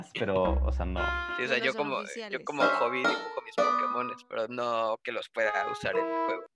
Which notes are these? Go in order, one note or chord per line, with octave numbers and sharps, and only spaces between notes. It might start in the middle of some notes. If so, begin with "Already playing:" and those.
C2
F4
C#4 C5 D#5 E5
A4 A#4
B3 D5
G#4
E4 A#4 B5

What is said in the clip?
pero, o sea, no. Sí, o sea, yo como, yo como hobby dibujo mis Pokémones, pero no que los pueda usar en el juego.